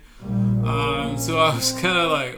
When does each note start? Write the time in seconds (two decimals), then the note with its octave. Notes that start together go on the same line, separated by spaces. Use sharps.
0.20 A#1 A#2 G3
0.63 A#3
1.07 C#4
1.50 C4